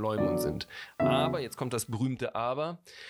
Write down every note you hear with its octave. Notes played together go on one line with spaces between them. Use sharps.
E2 D3 F#3 D5
E2 C#3 F#3 E5